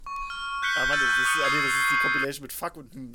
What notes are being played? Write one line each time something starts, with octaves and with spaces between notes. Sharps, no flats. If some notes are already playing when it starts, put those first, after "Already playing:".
C#6
F6
F#6 G6 B6 C#7 G7
E6 F6 G6 A6 D#7
C#6 D#6 F6 C#7
C#6 D#6 G#6 C7